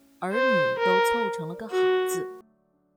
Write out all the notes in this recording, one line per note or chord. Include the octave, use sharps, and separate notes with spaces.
C5
A#4
F#4